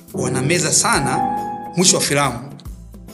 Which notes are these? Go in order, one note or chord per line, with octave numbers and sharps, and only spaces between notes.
G2 D#3 F#3 B3
A#2 G3 B3 G#5
G5
G#5
A#2 G3 B3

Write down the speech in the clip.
Wanameza sana mwisho wa filamu.